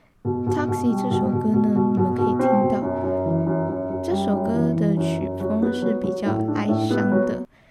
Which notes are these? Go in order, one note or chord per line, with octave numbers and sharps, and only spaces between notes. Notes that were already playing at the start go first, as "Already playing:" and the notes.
B2
B2
B2
G3
B2
B2
B2
B2
B2
B2
C4
B2
F#2
F#2
E3
F#2
F#2
F#2
G3
F#2
E3
E3
F#2
F#2
F#3
B3
F#3
F#3
A2
D4
A2
B3
F#3